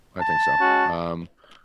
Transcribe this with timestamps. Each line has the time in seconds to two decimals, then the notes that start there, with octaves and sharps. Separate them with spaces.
0.19 A5
0.58 G#3 C#4 F#4